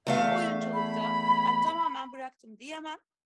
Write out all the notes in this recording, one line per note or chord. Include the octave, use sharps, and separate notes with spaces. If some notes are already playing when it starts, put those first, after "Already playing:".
E2 A3 E5 F5
B5